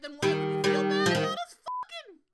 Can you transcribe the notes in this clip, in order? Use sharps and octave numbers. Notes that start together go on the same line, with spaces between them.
D#3 G3
D#3 G3
F3
D#3